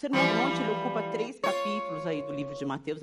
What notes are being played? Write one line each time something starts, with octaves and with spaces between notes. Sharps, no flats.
E3 F3 G3
F4 C#5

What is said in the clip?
Sermão do Monte ele ocupa três capítulos aí do livro de Mateus.